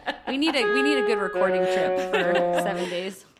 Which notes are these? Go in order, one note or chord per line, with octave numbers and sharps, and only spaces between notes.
G#4
F#3
F3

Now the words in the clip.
We need a we need a good recording trip for seven days.